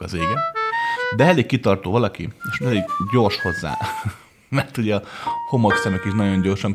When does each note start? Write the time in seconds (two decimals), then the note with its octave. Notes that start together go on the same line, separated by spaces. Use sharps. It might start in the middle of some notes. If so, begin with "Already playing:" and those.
0.20 C#5
0.36 E5
0.55 A4
0.72 A#5
0.97 B4
1.19 A#5
2.41 F6
2.61 B4
2.75 E5
2.88 D6
3.06 C#6
3.23 G#4
3.38 G#6
3.69 A5
5.26 A#5
5.70 A#4 D6 G6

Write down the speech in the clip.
az égen, de elég kitartó valaki, és elég gyors hozzá, mert ugye a homokszemek is nagyon gyorsan